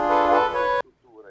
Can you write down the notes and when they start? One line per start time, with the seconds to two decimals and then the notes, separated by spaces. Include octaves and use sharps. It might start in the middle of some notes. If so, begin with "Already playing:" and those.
Already playing: D4 F4 G#4
0.09 A4 B4
0.31 A4 B4
0.54 B4 C#5